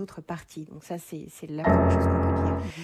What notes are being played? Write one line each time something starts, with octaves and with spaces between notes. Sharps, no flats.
F1 F#2 C#4 E5 A5 A#6